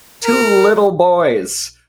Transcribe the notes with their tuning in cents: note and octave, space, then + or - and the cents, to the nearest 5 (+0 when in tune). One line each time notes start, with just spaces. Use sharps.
A#4 -25